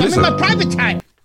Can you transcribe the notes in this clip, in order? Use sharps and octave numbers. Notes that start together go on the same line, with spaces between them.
G1 D#6
F2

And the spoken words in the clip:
I'm in my private time.